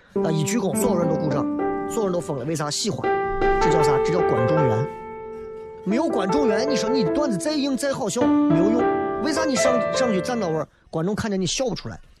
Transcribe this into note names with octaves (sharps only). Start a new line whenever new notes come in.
G3
A3
G3
A3
C4
D4
G4
G4
G4
A4
G4
A4
G4
C5
C5
A4
E4
G4
A4
E5
C5
A4
E4
D4
E4
G4
C5
E5
D5
C5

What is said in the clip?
啊，一鞠躬，所有人都鼓掌，所有人都疯了。为啥喜欢？这叫啥？这叫观众缘。没有观众缘，你说你的段子再硬再好笑没有用。为啥你上上去站到位，观众看见你笑不出来？